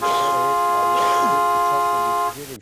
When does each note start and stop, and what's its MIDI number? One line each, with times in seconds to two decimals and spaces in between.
0.01 2.28 65
0.01 2.28 68